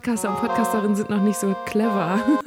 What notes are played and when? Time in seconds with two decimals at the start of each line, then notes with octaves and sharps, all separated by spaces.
0.15 F#3
0.26 G#4
0.48 A#3 C5
0.82 A#3
1.16 A#3
1.49 A#3
1.83 G#3 C5
2.17 G#3